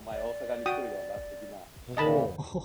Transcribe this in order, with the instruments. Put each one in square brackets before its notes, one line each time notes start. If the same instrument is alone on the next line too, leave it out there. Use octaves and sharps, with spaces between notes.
[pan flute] D5
[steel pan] F#4 G5 D#6
[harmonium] A#2 C#3 E3 [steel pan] D#5 A5 B5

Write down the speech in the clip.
前大阪に来るようだ的なほ